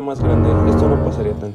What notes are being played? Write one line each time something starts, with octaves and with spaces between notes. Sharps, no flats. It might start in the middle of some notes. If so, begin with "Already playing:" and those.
F#1 D#2